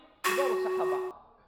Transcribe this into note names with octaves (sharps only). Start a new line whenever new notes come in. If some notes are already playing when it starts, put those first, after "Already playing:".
F#4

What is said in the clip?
Kibar al-Sahaba,